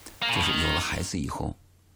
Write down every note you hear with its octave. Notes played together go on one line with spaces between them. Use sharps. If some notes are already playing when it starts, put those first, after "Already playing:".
A#3
A#2
B2
D#3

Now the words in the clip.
就是有了孩子以后，